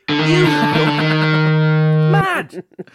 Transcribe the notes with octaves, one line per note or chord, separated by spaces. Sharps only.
D3
D#3
D3
D#3
D3
D#3